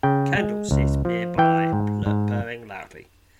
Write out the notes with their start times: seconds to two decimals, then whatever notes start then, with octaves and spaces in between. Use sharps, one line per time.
0.03 C#3 G5
0.37 G#3
0.71 C#2
1.05 F3
1.38 E3 G5
1.73 G#2
2.06 G#2